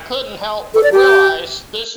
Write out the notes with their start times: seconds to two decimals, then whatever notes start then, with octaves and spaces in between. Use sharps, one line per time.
0.74 A4
0.83 D5
0.92 G4